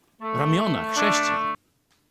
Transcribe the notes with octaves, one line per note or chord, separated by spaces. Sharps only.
A3
D3 A3 D4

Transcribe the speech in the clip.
ramionach chrześcijan,